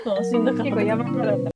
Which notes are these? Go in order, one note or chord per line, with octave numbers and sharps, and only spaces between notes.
F#3 A#4
B3 D#4
A#2
G3 B3 E4
D3
G3 A#3 C#4 E4
C5
B2 B4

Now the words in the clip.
そう、しんどかった時。結構山場だった。